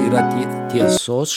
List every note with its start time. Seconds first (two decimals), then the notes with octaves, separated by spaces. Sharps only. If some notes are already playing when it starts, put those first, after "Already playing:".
Already playing: B2 G#3 C#4
0.17 F#5
0.80 F#3 D#4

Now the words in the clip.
yra tiesos